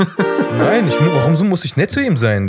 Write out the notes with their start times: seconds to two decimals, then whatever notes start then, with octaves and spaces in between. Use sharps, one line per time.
0.17 F3 A#3 D4 G4 A#4
0.53 G#4 C5
0.89 A#4 D5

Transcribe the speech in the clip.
Nein, ich, warum so muss ich nett zu ihm sein?